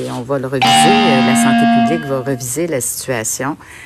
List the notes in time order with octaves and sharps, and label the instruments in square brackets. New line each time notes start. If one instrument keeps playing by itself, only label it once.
[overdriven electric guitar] A#3 G5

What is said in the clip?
on va le reviser, euh, la santé publique va reviser la situation.